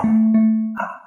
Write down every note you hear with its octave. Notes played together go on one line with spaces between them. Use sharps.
A3
A3